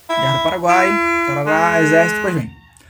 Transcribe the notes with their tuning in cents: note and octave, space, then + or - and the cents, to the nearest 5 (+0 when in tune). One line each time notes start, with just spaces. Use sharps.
E4 +0
E4 +45
G#3 +30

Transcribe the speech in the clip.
Guerra do Paraguai. Tarará, exército, depois vem.